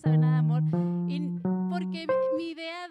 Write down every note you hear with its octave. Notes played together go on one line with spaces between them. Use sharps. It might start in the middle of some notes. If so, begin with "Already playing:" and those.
D#3
F3
F#3
C5